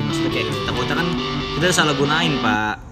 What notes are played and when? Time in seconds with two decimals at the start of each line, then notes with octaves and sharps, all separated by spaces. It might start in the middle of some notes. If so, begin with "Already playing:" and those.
Already playing: D3
0.10 E4
0.31 D3 F#4
0.53 G4
0.75 B3 F#4
0.96 F#4
1.18 D3 G4
1.40 G4
1.61 G3 A#4
1.83 B4
2.05 B3 A#4
2.27 G4